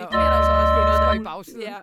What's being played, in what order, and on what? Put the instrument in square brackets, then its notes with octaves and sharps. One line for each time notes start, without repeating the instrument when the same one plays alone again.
[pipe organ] D2 D5 D#5 C6 E6